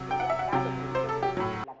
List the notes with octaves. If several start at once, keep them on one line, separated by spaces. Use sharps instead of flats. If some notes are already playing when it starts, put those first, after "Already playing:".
Already playing: C3 F#3
G5
F#5
E5
F#5
C3 F#3 G5
C5
A4
G4
A2 F#3